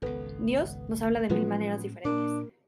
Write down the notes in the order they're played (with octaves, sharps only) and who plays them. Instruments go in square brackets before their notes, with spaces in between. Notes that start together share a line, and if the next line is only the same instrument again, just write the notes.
[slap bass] G#1 C#2 [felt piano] B3 A4
[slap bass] A2 G#3 C#4 [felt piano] F3 F#3 B3
[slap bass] A#2 [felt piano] A#3 [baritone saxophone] D4